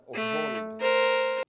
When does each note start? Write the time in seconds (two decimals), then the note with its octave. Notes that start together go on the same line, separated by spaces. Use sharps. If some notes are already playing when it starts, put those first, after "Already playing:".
0.14 A3
0.81 A#4 C5